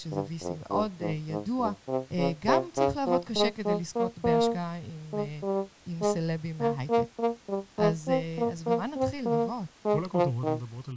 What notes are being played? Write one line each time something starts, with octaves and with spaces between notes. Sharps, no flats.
G2
F2
G2
G#2
G#2
G2
C3
C#3
C3
C#3
F3
G#3
G#3
A#3
A#3
G#3
G3
G#3
A#3
A#3
A#3
G3
G#3
C4
A#3
A#3
C4
A#3
G#3
F3
D#3